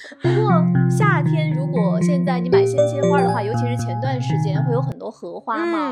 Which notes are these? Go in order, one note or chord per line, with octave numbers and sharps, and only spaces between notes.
C3 F4
F3
C3
D#3
D#3
D#3
F3
F3
F3
A#2 G4
A#2 D5
F3 D5
G5
A#2 G#5
A#2
A#2
C3
D#3
C3